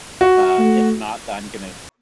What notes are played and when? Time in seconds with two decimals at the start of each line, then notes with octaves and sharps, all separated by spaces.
0.21 F#4
0.59 A3